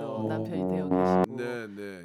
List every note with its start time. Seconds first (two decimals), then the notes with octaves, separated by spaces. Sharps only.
0.16 A2
0.54 F#2
0.91 F#2